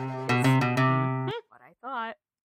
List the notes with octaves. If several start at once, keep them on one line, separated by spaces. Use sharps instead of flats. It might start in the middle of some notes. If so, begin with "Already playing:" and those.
Already playing: C3
B2
C3
B2
C3